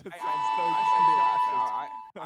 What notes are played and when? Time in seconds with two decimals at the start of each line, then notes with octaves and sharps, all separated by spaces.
0.22 A5 B5